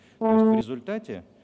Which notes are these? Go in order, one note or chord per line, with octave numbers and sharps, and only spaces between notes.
A3